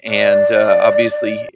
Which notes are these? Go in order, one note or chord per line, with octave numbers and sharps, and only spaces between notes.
D5